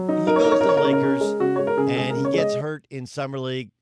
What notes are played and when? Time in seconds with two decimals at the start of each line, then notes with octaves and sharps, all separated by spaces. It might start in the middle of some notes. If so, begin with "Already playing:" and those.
Already playing: F#3
0.09 D#4
0.27 D#4 A#4
0.36 C#5
0.44 D#4 A#4
0.52 C#5
0.61 A#4
0.64 D#4 C#5
0.77 A#4
0.84 C#3 C#5
0.93 A#4
1.03 C#4
1.21 G#3
1.40 C#3 F#4
1.56 G#3 C#5
1.67 A#4
1.77 C#3 G#4
1.96 G#3 G#4
2.10 A#4
2.15 C#3
2.25 C#5
2.34 G#3 D#5